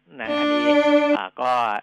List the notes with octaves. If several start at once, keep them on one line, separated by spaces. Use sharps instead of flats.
D4